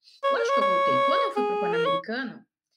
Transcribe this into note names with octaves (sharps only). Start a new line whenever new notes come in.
C#5
A#4
C#5
C#5
G#4
A#4
C#5